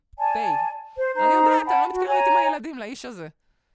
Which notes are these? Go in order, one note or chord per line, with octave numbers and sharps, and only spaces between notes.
D5 G#5 A5
C5
D#4 C5 A#5
F#5 G5 A5 B5
F#4
C#5 G#5 A#5